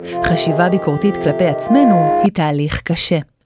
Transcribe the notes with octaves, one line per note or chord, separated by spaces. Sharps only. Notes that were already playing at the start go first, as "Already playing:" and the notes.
Already playing: F2
C3 F4
G4
D#3
G#4
F2 G4
F2
C3
D#3
D#3 F4
G#2